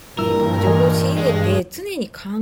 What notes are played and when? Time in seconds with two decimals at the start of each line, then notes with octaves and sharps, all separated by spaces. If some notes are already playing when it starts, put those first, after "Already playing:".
0.18 G2 A#2 G3 E4 A#4 E6
0.67 E3 D#5 G#5
1.18 G#3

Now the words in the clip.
えーとまあ、情報を仕入れて常に考